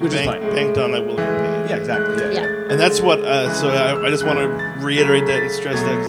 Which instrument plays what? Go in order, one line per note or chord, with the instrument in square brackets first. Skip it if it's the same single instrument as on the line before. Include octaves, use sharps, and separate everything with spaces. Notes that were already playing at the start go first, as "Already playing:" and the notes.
Already playing: [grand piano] A2 F#3 A3
A2 G#3
A2 E3 G#3
A2 G#3 F#6
G#6
A6
D3 G#3 G#6
C#3 E3 G#3 F#6
E6
E6
C#3 E3 G#3 F#6
A6
C#3 F#3 A3 B6
B6
A6
B2 F#3 A3 G#6